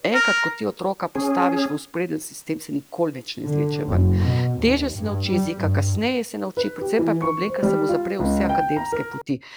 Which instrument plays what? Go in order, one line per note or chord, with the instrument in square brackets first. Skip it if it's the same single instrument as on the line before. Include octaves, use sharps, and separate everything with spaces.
[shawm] A#4
[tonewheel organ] C#4 G#4
[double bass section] D3
F#1
B2
D#2
G2
G3
G2
[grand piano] B4
G4
E3
C#6
C5
G3
F4
C#2
G5
A#5
A#4